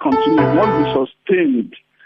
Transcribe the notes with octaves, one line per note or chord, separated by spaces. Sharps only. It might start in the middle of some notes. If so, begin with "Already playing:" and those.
A4
C2 C3 G3 B4
A4